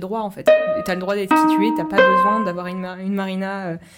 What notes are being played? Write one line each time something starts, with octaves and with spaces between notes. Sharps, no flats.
D#5
D#4
C5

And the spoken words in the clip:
droit, en fait. T'as le droit d'être qui tu es, t'as pas besoin d'avoir une, une Marina euh,